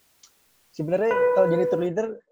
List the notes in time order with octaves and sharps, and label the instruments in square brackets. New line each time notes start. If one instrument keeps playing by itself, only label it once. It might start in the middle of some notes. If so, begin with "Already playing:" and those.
[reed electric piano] B4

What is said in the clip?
Sebenarnya kalau jadi tour leader